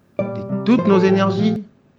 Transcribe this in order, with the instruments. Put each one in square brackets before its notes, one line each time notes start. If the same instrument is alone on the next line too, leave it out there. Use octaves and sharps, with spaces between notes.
[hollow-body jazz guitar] A#2 G3 D5
C3 G3
A2 F3 C5
A4
A2 F3 G4
A#2 F3